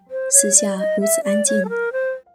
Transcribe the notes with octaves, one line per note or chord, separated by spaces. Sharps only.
C5
C#5
D5
D#5
E5
D5
C#5
A4
A#4
C5